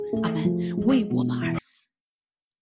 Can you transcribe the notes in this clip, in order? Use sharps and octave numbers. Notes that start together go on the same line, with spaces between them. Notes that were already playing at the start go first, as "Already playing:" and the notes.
Already playing: G#4
A3
F3
G#3
B2
E3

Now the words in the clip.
阿门，为我们而死。